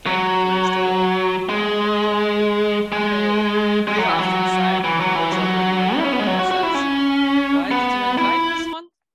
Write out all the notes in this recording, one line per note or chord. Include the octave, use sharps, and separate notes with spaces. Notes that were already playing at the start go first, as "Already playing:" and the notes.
F#3
G#3
G#3
G#3
F#3
E3
F#3
E3
F#3
E3
F#3
E4
C#4
B3
G#3
F#3
F#4
F#4
E4
C#4
B3
E4